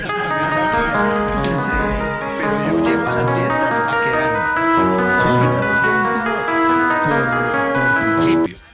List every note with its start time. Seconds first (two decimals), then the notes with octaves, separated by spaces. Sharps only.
0.09 G#4
0.31 D#4
0.52 D#4
0.74 A#3
0.94 G#3
1.16 G#4
1.37 C#3
1.58 B3
1.79 G#3
2.00 A#4
2.22 C#4
2.43 G#3
2.65 E2
2.86 A#3
3.07 B2
3.28 C#4
3.50 D#4
3.71 A#3
3.93 A#4
4.13 D#4
4.35 B4
4.56 E4
4.77 F#2
4.99 B3
5.20 B2
5.41 C#4
5.62 B4
5.84 F#4
6.05 A#3
6.26 G#4
6.48 E4
6.69 B3
6.90 D#4
7.11 A#3
7.32 G#4
7.54 C#4
7.75 B4
7.96 E4
8.18 E2